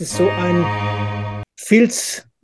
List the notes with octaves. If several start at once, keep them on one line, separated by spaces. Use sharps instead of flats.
G#2 D#4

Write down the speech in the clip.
ist so ein Filz,